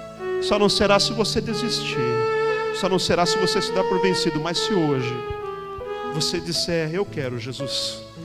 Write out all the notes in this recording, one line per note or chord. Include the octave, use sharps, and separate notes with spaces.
F#4
G4
G#4
A4
A4
A#4
A4
G#4
G4
G#4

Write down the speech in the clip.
só não será se você desistir, só não será se você se dar por vencido, mas se hoje você disser: Eu quero Jesus,